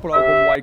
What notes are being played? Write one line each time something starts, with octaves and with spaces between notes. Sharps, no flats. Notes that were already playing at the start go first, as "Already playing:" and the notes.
C3 E5